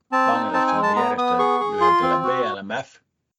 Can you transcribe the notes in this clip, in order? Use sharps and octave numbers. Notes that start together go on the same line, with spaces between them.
C4 A5
D#4
C4 A5
G#5
G#3
A5
B3 A#5
B3 D#6
G#4 C#6
G#4
F4 C6
C4
F#4